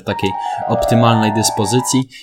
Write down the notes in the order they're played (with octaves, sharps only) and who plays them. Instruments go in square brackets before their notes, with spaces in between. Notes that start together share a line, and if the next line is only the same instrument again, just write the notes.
[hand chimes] A#5
G#5
G5
F#5
F5
D#5
D5
E5
F#5
G5
A#5
A5
G#5
A#5
B5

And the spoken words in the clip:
w takiej optymalnej dyspozycji